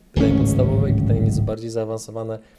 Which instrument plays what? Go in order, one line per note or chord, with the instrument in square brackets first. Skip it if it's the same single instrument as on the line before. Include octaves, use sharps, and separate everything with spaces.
[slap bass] D1 G#1 C#2 C#4